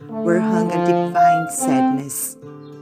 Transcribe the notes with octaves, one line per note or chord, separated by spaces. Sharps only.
A3
F3
F5
C4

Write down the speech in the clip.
where hung a divine sadness.